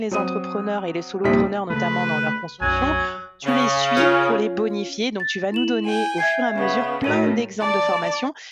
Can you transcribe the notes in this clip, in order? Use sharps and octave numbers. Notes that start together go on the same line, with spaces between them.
F#3 C4 D#6 D#7
A#1 D#2 C3 G3 B6
C#3 A3 B4
B1 F#2 F#3 G#5
C#3
C#4 F4 A#4
A6
E4 E7 F#7
G5 G#5
E5 G#6 C7
C#3 B3
A2 D#3 A3 F#4 C#5 D#7
D5 A5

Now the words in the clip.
les entrepreneurs et les solopreneurs, notamment dans leur construction, tu les suis pour les bonifier. Donc, tu vas nous donner au fur et à mesure plein d'exemples de formation.